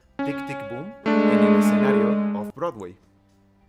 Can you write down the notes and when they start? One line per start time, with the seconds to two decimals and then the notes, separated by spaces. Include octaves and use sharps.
0.19 C#4
1.06 G#3 A3 D4